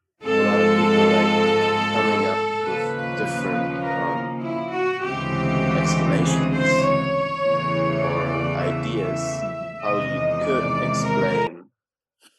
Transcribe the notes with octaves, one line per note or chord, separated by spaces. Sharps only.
G#2 F3 G#3 C4 A4
D#2 C#3 F3 A#3 C#4 B4
A#4
E4
F#4
D2 C#3 E3 G#3 C4 G4
G#4
C5
C#5
E2 C#3 E3 A3
D5
E5
E2 C3 D#3 G#3 D#5
D5
A#4